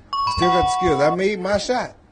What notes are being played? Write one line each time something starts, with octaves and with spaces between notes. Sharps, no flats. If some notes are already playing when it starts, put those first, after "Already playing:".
C#6
B5
F#5